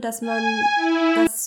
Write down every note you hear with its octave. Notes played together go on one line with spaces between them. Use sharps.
G#5
E4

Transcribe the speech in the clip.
dass man das